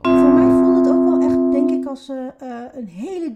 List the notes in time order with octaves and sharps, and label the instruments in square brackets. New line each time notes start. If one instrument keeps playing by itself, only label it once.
[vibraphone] C4 F4 E5